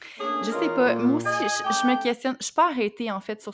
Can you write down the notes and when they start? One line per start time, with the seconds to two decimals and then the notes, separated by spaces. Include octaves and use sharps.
0.19 A3 A#3 C#4 D4 G#4
0.52 B2 E3 C#4 D#4 F4 A#4
0.85 A#2
1.25 G#4 D#5 G#5
1.65 A3 C#4 G4 G5